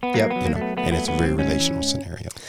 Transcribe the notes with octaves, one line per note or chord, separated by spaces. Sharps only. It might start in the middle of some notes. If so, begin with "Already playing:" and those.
B3
F#3 A#3
B3
F#3
A#3
A3
B3
A3 B3
B3
F#3
B3
A2 C4
G#2 C#4
E3
G#2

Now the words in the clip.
Yep. You know, and it's a very relational scenario.